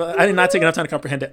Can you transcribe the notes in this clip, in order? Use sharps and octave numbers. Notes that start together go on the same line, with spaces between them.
G4
G#4
B4
C#5
D#5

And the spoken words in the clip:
I did not take enough time to comprehend it.